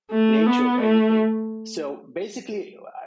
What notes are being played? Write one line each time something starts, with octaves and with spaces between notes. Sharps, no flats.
A3
B3
A3